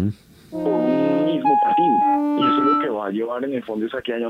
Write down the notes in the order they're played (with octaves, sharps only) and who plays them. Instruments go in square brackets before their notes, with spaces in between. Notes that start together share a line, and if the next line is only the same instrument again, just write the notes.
[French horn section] F3 D#4
[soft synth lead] G#5
[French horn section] D4
[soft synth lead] E6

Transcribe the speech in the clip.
por un mismo partido. Y eso es lo que va a llevar en el fondo es a que haya